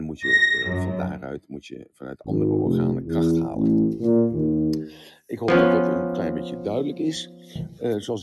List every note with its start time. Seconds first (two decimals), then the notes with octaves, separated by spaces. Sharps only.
0.24 A#6
0.68 F#2
2.26 G#1
2.62 F1
3.05 E2
3.54 A1
4.00 A#2
4.32 D#2
5.48 F3 B3 C#4